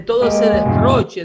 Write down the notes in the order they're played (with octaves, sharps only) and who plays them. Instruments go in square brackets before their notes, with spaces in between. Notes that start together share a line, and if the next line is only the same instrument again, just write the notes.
[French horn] G#3 [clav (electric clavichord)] A#3 G4 D#5
[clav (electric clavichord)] E2 G2 B2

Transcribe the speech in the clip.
todo ese derroche,